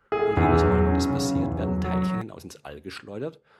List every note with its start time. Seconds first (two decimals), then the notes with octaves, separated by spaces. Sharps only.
0.12 G#4
0.37 E2
0.61 F#3
0.86 C#4
1.10 C#3
1.35 E2
1.60 F#3
1.84 F#3